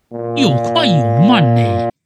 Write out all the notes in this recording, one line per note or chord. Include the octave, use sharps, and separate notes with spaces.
A#2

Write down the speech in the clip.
有快有慢呢、欸。